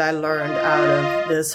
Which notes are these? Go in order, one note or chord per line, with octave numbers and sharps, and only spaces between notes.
F4 D#5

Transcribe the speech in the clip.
I learned out of this